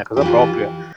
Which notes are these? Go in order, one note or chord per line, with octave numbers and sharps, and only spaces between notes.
E3 F4 G4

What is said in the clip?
a casa propria.